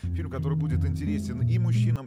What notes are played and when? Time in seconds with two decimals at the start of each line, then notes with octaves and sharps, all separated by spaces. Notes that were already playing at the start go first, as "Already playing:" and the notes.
0.03 F2
0.38 D#3
0.73 F2
1.07 G#3
1.41 A#2
1.75 G#3